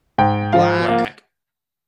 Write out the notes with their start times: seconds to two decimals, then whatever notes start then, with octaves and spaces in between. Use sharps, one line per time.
0.18 G#2 G5
0.53 F3 F5
0.88 A#3